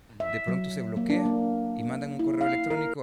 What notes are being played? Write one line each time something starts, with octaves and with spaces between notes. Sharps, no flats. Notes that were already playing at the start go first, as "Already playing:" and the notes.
E5
F#3
A#3
D4
A#3
E4
F5
A#4